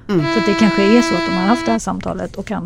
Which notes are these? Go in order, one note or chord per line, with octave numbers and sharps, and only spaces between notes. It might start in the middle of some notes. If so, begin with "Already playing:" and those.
E4